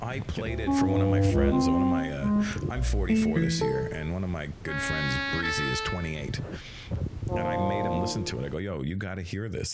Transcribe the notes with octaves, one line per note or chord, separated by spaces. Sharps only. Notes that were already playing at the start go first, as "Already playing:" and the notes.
D2
C#4
G2
C#2
C4
G#3
A#1
A3
E3
A4
C#4
A4
A#2 D#3 F3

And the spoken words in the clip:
I played it for one of my friends. One of my, uh, I'm 44 this year, and one of my good friends, Breezy, is 28. And I made him listen to it. I go, "Yo, you got to hear this.